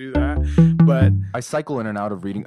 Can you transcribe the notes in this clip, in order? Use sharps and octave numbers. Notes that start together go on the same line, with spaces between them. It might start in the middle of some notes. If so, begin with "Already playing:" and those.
D2 D4
D2
E3
E3
G2